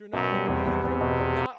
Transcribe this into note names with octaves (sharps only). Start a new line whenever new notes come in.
F#2 B2
G3
E2 C3
E2
E2 C3
B2
E2